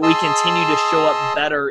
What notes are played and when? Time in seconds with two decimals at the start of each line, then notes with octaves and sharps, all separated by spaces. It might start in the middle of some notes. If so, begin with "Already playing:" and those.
0.03 G#4 D#5 A5 C6 D#6 E6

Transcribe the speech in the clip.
we continue to show up better